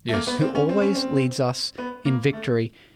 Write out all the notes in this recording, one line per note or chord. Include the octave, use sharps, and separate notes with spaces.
A3
A#3
B3
C4
C#4
C4
C#4
C4
B3
A#3
A3